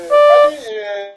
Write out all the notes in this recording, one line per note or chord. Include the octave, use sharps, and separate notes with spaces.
D5